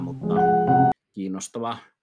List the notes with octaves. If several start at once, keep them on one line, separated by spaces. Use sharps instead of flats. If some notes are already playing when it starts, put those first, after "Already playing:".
Already playing: C3
F3 G#3
F#5
C3 F#5